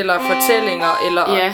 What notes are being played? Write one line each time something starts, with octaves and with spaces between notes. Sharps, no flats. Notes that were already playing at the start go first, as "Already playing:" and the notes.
C4 G4
G#5 C6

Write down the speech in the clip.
eller fortællinger, eller ja.